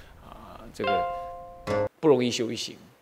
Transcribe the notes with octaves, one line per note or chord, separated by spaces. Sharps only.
C5 F5
G#2 A#3 D4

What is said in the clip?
啊，这个不容易修行